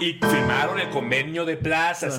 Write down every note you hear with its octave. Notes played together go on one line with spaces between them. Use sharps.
B2 D3 E3 G#3 G6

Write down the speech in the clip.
Y firmaron el convenio de plazas.